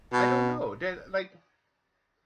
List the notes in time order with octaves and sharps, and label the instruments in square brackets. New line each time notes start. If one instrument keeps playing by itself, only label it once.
[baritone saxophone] B2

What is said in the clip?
I don't know the like